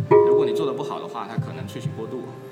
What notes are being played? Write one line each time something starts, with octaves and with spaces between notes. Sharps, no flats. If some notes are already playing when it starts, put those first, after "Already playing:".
F4 F#4 G#4 D#5